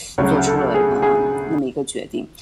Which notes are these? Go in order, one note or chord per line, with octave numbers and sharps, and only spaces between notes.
D2 C#3 F#3 C#5
A4
G#4
G#4